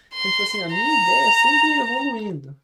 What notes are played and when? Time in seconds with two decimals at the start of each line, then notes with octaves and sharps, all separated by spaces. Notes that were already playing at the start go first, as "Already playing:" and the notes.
0.14 C6
0.74 A#5